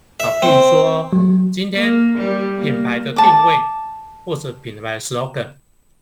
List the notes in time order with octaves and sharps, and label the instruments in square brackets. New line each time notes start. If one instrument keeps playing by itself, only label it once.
[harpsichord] E5
C4
[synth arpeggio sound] F#3
[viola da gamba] A#3
G3
A#3
[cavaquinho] A5 D6